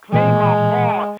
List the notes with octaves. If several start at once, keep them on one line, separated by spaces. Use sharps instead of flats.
A#2 E3 G#3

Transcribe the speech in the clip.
Clean my heart.